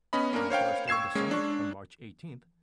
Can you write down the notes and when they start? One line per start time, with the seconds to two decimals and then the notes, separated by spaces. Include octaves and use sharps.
0.13 B3 C#4 D#5 B5
0.33 A#3 C#4 D4 A#4
0.50 C5 C#5 F5 G5
0.88 C#6 E6 G#6 C7 E7
1.15 G#3 A#3 C#4
1.31 D4 C#6